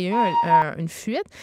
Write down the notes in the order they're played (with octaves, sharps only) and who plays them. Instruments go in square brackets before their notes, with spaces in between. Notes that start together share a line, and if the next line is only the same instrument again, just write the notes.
[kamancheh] A#5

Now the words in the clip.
Il y a eu un- un- une fuite